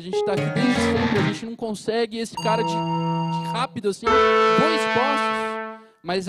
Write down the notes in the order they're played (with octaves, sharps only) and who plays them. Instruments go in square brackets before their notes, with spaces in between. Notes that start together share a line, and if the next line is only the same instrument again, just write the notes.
[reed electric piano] G#4
[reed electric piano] D3 [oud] D#3 C#5
[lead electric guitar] G3 [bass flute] B3
[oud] F2 [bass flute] A#3 [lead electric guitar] C#4 B4
[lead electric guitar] B2 A3
[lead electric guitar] C3 [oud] D#3 E3 [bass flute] A3
[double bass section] E3 [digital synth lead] A#5
[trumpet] A3 [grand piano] A4 B4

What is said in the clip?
gente está aqui desde sempre, a gente não consegue esse cara de, de rápido assim, dois poços. Mas